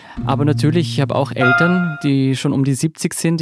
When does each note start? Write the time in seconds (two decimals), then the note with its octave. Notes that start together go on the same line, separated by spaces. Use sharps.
0.17 A#2 A#3
1.41 F5 D#6